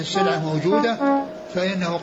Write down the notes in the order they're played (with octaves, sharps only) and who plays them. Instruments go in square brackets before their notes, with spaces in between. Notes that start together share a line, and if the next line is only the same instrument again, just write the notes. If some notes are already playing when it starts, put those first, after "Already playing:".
[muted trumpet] G4
D4
C#4